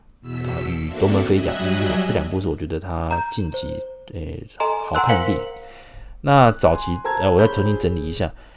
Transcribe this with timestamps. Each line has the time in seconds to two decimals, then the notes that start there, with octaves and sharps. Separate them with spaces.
0.20 E2 B2 E6 B6
0.83 A#3 C4 D4 F#4 A4 E5
1.28 F#3 G3 D#5 E5 G#5 F#6
3.11 A#5 G6
3.54 C5
4.60 A4 D#5 G#5 A#5 C6
4.95 F#5 G#5 A#5 C6 E6 F#6
5.09 A#4 C5 F5 B6 C#7 F#7
6.45 F#6
6.71 G#5 C6
7.04 A#4 C5 A5 A#5 E6 G#6
7.39 G#4 C5 C#5 B5 G6
7.65 G#4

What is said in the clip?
啊、呃、与《龙门飞甲》一一年这两部是我觉得他近期呃好看的电影。那早期呃我再重新整理一下，